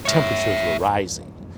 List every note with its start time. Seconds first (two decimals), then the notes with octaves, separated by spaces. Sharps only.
0.05 C#5 E5